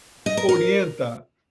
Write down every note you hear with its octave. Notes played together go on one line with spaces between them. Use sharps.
D#5
A#4
A#4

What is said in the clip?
orienta,